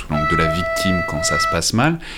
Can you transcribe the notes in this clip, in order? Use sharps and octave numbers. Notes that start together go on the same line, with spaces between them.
E5
E5
E5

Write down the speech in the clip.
sous l'angle de la victime quand ça se passe mal,